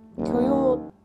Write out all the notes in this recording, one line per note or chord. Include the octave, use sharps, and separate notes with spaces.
F#1 D#2